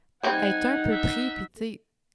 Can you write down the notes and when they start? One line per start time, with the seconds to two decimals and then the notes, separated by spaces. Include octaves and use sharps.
0.23 G3 C4 D#4 F#5 G#5
0.91 E5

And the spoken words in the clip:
elle est un peu pris, puis tu sais,